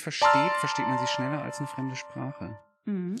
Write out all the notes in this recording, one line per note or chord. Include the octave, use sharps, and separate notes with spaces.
D5 A5 A#5 C6 E6 F6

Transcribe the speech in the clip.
versteht, versteht man sie schneller als eine fremde Sprache. Mhm.